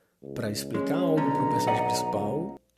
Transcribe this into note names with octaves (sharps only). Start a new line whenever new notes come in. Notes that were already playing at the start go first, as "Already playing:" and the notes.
C#2
G#3 C#4
B1 D3 C#4 A#5
D5 D#5 F#5
C#2